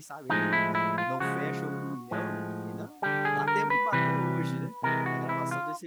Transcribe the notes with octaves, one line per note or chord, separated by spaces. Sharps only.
A2 F3 G#3 D#4
E4
E4
F4
C#3 F3 G#3 F#4
A2 F3 G#3
D3 G3 G4
G#4
A#4
B4
C3 E3 G3 B4
C3 E3 G#3 A#4
F#4
E4
F4